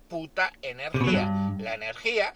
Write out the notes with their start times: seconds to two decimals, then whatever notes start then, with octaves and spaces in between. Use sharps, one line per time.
0.94 C3
1.01 B2
1.07 F#3
1.14 G2